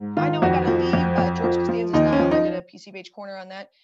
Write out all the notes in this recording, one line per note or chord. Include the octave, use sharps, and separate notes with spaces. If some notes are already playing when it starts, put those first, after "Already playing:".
Already playing: G#2
D#3 F4
F2 F#4
F3
F2
F2
F3
F3
D#2 D#4
C#4
F3
D#4